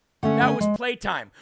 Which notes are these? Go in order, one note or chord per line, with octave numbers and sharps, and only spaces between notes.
D3 A3 C#4 F#5
G#5
G#3